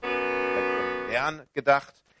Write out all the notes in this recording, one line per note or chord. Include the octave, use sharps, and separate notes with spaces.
F#2 B3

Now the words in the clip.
vielleicht sehr modern gedacht,